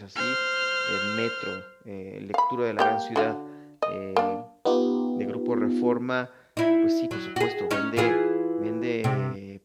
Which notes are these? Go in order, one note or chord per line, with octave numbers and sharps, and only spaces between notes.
C5 F6
F5 B5
A#3 G4 G5
D3 F#4 F5
D#5
A#3 D4
B3 D#4 F4 G4
D#4 E4
F#3
F#4 G#4
C#4 D#4
E3 F4 G#4
C3